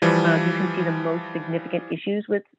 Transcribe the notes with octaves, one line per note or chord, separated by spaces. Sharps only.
E3 F3 G3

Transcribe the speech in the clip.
um, you can see the most significant issues with